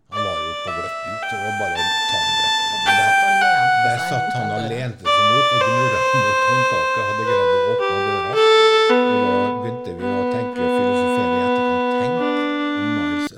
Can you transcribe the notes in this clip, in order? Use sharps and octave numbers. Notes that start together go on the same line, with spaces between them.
D5
E5
G5
A5
G5
F#5
F#5
D5
C5
B4
G4
A4
B3
B3
B3
D4